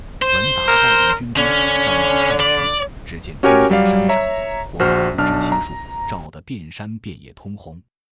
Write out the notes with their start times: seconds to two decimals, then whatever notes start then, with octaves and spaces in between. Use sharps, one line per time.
0.22 C5
0.68 A#4
1.37 D3 C#4
2.40 D5
3.43 C#4 F#4 G4 A#4 C#5 G#5
3.70 F#3 G3 D5 F5
4.09 C#5 E5 A#5
4.79 A#1 F#4 C5 F6
5.18 B1 D4 A5 F6
5.52 A#5